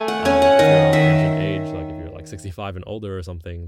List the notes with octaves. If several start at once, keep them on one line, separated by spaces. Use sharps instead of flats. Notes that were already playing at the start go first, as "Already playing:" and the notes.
Already playing: A3 G#5
F#5
C#4 G#5
F#5
D#3 D#5
D#3 E5